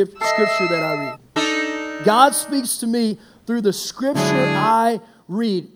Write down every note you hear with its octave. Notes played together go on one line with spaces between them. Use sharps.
A4 D#5 E5 E6 C7
D4 D#4 A4
D3 F#3 G#3 D4 E4 G#4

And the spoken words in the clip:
scripture that I read. God speaks to me through the scripture I read.